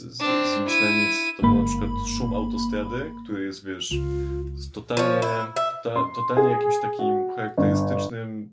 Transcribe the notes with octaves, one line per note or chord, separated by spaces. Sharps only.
C4 D4
E4 D#7
G1 G#2 A#3 B5
C#2 F4
F3 C#4
E4
E5
C6
G#4
F#4
G1